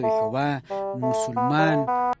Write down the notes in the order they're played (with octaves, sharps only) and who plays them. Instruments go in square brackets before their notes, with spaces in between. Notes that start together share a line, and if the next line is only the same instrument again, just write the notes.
[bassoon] A3
G3
A3
B3
G3
A3
B3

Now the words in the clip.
de Jehová, musulmán,